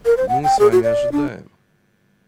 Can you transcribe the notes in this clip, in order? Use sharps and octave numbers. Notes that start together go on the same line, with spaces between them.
A#4
C5
F#5
G5
G#4
F#4
D5
D4